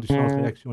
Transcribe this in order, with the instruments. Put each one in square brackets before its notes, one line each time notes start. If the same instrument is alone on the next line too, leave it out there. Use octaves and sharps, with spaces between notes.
[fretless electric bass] C#3